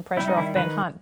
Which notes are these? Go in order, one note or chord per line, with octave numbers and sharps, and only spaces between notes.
G3 E4
D#4
D#3 E4
D#3 B4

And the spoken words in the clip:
pressure off Ben Hunt.